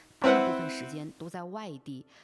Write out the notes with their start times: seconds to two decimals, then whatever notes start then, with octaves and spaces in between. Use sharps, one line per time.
0.24 C4 E4 B4 C5 F#5